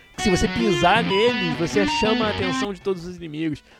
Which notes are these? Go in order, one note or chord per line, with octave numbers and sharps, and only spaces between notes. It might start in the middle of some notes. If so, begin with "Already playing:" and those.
F#4
F#3
F4
F2
B5
B3
B2
D4
A#5
B3
F#2
C4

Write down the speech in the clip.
que se você pisar neles, você chama a atenção de todos os inimigos.